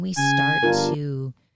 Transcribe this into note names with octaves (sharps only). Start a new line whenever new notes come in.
C#3 G#5
G1 D4 F4 A#4